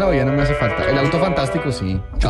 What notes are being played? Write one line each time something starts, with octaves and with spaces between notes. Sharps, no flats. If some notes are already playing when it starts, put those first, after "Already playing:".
Already playing: C#3
D3
D3
D3
D3
E3
F#3
E3
E3
C#3
C#3
E3
G3
B3